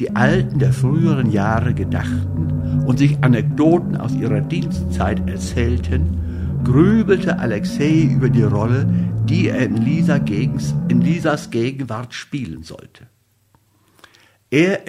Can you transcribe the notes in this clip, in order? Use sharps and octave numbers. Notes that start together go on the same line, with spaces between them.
G#3
C3
C3
C3
C3
G3
G3
D3
D3
F#2
D3
B3
B3
F#2
B3
D3
B3
D3
D3
D3
D3
D3
C4
G3
D3
C4
C4
D3
C4
F#3
E2
F#3
F#3
E2
F#3
E2
F#3
E2
E2
E2
F#3
C#3
A#3
A#3
F#3
F#3
F#3
F#3
F#3
A#3
C#3
A#3
C#3
C4
A2
A2
F3
A2
C4
A3
C4
C4
A3
F3
A3
D3
D3
A3
D3
F3
A3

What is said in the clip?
die Alten der früheren Jahre gedachten und sich Anekdoten aus ihrer Dienstzeit erzählten, grübelte Alexei über die Rolle, die er in, Lisa in Lisas Gegenwart spielen sollte. Er